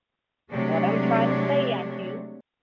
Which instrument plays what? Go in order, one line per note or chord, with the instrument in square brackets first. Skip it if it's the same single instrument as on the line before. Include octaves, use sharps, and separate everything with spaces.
[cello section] C3 F#3 G#3 A3 D4 C#5